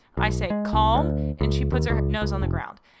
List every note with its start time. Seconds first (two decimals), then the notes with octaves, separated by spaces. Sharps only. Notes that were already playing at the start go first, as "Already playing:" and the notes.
0.17 B1
0.50 G#3
0.73 C2
0.95 D2
1.41 C#2
1.72 D#2
1.90 C#2
2.22 C#2
2.42 F1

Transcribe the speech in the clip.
I say calm, and she puts her nose on the ground.